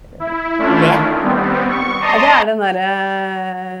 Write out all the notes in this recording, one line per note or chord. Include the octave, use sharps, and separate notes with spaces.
E4
A3 C#4 D4 E4 F4
D#3
G3 B3 C4
C#6
D5 D#5 A5 A#5 C6 D#6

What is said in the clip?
le? Ja, det er den derre